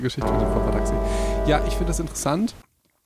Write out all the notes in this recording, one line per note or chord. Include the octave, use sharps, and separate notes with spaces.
G1 F#2 A2 G#3 E4 G4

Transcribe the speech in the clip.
Geschichte mit dem Papa-Taxi. Ja, ich finde das interessant.